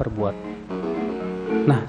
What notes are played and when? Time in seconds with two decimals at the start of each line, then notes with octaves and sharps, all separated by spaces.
0.18 G#2 F#3
0.44 A3 D#4
0.69 F#2 F#3
0.83 E2
0.94 E2 A3 D#4
1.08 F#2
1.20 F#3
1.46 A3 C#4 E4 A4